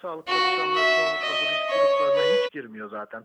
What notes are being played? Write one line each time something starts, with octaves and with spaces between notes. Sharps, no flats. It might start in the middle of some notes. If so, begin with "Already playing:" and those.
F#4
E5
D#5
C#5
B4